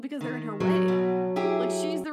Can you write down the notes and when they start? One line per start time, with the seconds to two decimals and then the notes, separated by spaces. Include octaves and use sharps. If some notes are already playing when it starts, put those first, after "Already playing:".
0.21 D#3
0.60 F#3 G3
0.88 B2
1.36 E4 G4 G#4